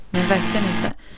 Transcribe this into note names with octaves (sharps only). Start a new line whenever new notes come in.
A2 F3